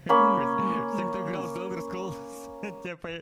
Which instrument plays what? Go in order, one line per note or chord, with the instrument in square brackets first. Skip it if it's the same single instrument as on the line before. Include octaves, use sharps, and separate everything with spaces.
[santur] A#3 C#4 B5